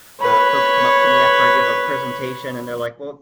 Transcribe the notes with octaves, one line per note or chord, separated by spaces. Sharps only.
B4 C#5